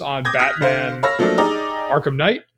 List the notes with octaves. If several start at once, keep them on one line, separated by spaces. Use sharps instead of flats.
D6 D#6 G6 G#6 A#6
D#6 F6 F#6 A#6 B6
D3 C5 F5
C#5 F5 B5 E6 F6 A#6
F3 F#3 A3 A#3 D4
D#4 G4 G#4 D5 D#5 A#5